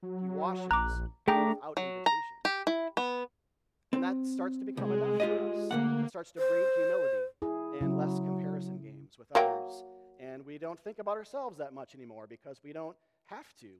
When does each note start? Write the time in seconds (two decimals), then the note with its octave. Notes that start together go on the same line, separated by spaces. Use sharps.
0.03 F#3
0.71 A#1 A#5 D6 F#6
1.28 A3 D4 G#4 G5 A#5 D6
1.77 F#3
2.06 A#5
2.45 G4
2.67 E4
2.97 B3
3.93 C4
4.77 C2 G#3
5.20 F4 G4 D#5
5.71 D2 F3 A#3 F#5
6.38 C5
7.42 E4 G#4
7.81 C#3 F#3 E4
9.35 F#3 A#3 G5